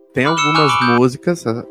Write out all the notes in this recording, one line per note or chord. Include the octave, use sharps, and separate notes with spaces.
B5 D6 F6 F#6
E6 C#7 E7 G7
G#5 C#6 D6 F6 F#6 F7
B5 D6 D7 G7
D6 D#6 F#6 G6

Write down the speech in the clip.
Tem algumas músicas,